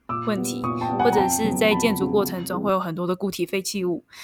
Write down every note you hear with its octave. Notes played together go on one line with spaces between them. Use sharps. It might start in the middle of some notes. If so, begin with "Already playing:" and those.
A#2 D6 E6
G3 B3
A#2 C#6 D#6
G5 A5
G3 B3
F#5 G#5
A#5
F2 G5 A5
C#3 F#3 B3
F2 A5 B5
C#3 F#3 B3
F2
C3 E3 G#3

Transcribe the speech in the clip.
问题，或者是在建筑过程中会有很多的固体废弃物，